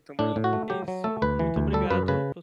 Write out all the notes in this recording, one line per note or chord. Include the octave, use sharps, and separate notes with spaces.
A2 D4
A2
F#4
A3
F#3 G4
F#3
A3 A4
D2 B4
E3
D2
G3 A4
F#2 B4
C#3 B4